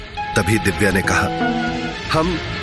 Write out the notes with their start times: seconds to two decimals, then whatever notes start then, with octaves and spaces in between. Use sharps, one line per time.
0.17 G#5
1.04 E3 F#5
1.40 A#3 B3